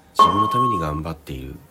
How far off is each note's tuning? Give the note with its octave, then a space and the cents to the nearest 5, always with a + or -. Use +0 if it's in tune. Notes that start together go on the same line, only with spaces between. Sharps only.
C#6 -30